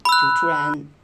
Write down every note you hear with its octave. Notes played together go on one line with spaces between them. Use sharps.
B5 E6 F#6